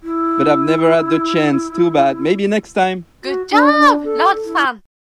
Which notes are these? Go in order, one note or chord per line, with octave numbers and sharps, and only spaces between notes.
E4
F#4
D4
D4
A4
E4